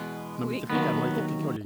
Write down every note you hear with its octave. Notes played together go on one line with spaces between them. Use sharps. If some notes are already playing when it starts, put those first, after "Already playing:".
Already playing: E2 B2 G#3 B3
D#2 D#3 F#3 B3